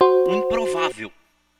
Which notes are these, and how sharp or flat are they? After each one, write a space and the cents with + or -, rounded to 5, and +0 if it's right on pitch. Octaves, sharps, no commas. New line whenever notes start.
F#4 +0 C5 +0